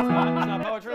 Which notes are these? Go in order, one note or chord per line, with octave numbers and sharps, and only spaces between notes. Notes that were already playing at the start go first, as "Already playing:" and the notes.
Already playing: B3
E3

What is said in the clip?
It's not. It's not poetry.